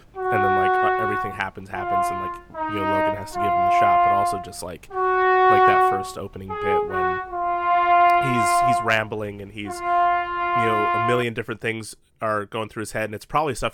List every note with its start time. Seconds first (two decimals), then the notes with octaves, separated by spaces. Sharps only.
0.17 F#4
1.76 F4
2.55 D#4
3.34 F4
4.92 F#4
6.50 G#4
6.89 F#4
7.29 F4
9.66 F4